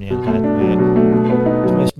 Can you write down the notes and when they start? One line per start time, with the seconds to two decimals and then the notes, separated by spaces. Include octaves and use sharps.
0.10 B2
0.27 A3
0.44 D4
0.61 F#3
0.79 B2
0.96 A3
1.13 B2
1.30 B3
1.46 D#4
1.63 F#3